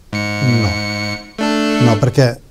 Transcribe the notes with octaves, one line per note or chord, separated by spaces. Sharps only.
G#2 C#7
A3 D4 A4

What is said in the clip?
No. No, perquè